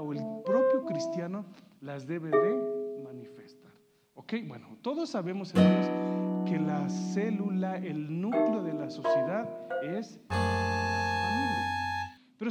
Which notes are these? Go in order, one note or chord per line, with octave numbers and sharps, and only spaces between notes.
A3
C5
E4
G#4 E5
F#3 B3 D4 E4 D#5
D#4 G4 A#4 E5 G5 E6
F4 A#4 D5 E5 B5 C6
C5 F5
A#1 F#2 A2 D4 G#5 A5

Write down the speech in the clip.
o el propio cristiano las debe de manifestar. ¿Ok? Bueno, todos sabemos, hermanos, que la célula, el núcleo de la sociedad es la familia. Pero